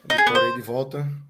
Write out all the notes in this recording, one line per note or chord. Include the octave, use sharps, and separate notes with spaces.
D#4
G#4
B3
C5